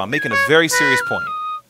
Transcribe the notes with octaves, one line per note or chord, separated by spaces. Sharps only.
A#6
G#6
C#5
B4 A#6
F6
D#6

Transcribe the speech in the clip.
I'm making a very serious point.